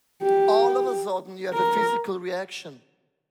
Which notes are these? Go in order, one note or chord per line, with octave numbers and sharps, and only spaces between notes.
G4
A#4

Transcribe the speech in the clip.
all of a sudden you have a physical reaction.